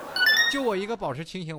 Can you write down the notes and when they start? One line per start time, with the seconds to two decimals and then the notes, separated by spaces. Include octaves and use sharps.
0.16 F#6
0.26 A6
0.37 A#6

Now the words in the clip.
就我一个保持清醒。